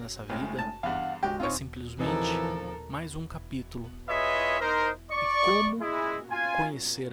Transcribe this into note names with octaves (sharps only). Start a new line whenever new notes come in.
C2 A2 C#3 G#3
A5
E2 G2 F5 F#5
C#3 G#3 F#4 G4
C4 D#4 F4 C5 C#5
D1 C3 E3 F3 D#4 A4 A#4
F4 G#4 B4 C#5 D#5 E5
D#4 A#4 C5
D5 C#6
G#3 E4 G#4
F4 G#5